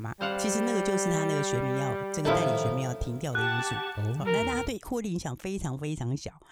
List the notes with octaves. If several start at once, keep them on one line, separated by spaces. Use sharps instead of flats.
G3 C5 F5 F#5
A2 D#3 F3 D#4 E4 A5
G4 F#5 A5 F#6
A#4